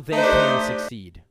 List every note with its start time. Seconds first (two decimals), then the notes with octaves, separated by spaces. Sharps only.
0.09 D#4
0.13 A3
0.17 C5
0.21 D4
0.25 G4